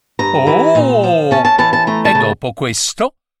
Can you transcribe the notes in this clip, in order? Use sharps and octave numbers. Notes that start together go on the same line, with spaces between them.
G2 A#5
E3
A#2
F3
C#4 A5
A5
E3 A5
A5
A3 A#5
A5
C#3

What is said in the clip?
Oh! E dopo questo,